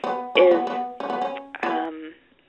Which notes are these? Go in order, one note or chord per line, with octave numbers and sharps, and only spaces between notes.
B3
C#4
B3
B3
C#4
B3
C#4
B3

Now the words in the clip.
is um,